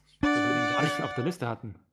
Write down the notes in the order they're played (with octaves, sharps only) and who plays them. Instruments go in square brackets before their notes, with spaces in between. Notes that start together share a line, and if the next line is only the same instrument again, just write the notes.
[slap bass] D4 [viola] D5 F#5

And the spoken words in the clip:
Dass wir den gar nicht auf der Liste hatten.